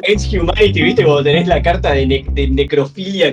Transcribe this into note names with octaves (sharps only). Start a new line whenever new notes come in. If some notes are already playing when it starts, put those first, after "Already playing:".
C2
F#1
G2
B3
C#3
F3
B1
D#2
C2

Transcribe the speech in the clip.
Against Humanity, ¿viste? Cuando tenés la carta de, ne- de necrofilia,